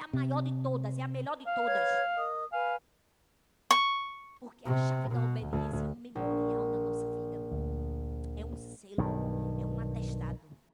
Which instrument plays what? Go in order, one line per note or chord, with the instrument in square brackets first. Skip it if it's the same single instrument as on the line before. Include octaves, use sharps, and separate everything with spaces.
[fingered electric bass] C3
[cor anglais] F5
[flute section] B4 C#5 G#6
A#4 D#5 D#6
[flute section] B4 G#5 [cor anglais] F5
[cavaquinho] C#6
[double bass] C3
B2
D2
[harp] A#1
[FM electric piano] D2
[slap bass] B1 G2 D#3